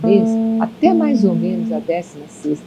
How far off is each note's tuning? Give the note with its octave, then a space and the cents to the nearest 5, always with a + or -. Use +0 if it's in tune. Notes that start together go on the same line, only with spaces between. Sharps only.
A3 +30
A3 +30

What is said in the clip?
mês, até mais ou menos a 16